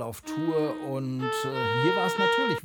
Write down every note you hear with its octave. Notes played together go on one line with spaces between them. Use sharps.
D#4
A4
A#4
A#4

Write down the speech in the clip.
auf Tour. Und äh, hier war es natürlich